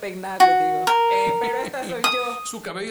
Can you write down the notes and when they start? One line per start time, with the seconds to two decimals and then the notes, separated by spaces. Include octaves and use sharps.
0.40 F#4
0.87 A#4
2.04 D#6